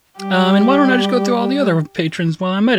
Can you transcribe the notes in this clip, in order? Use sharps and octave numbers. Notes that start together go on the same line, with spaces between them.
G3 G4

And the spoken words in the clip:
Um, and why don't I just go through all the other patrons while I'm at